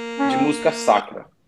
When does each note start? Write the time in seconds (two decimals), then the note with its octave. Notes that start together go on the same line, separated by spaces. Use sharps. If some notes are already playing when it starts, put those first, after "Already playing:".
Already playing: A#3
0.19 C#4
0.29 C4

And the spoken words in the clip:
de música sacra.